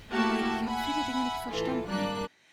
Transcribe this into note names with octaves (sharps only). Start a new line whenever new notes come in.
A3 A#3 E4 F#4 G4 A5
E5 F#5 G#5 B5
A2 E3 F4 A4
G#1 G3 A#3 D4 F#6